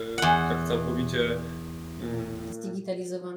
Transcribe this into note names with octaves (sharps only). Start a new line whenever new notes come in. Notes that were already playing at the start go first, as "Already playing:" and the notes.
E2 F#5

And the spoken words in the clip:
tak całkowicie zdigitalizowane.